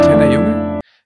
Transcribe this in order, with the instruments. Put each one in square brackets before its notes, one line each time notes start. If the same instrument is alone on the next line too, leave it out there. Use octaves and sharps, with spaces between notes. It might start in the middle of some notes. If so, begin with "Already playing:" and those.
Already playing: [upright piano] F2 C#3 E3 [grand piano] D4 E4
[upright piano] A3